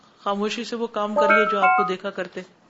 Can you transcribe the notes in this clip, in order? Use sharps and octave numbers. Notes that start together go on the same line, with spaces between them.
D5 A5 D#6
D#5 E6 F6 G6 C#7 D#7
E6
F#5 C6 F6 C#7 E7
D#6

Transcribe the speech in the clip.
خاموشی سے وہ کام کر لیا جو آپ کو دیکھا کرتے